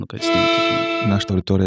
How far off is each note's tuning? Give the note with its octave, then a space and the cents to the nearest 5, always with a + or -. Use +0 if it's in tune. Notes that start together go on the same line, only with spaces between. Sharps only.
E4 +25 A4 +0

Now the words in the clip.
до където си стигнал ти в момента. Нашата аудитория